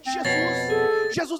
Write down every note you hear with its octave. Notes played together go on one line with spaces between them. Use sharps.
C4
F2 B2 C#5 A6
G#4 A4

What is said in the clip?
de Jesus. Jesus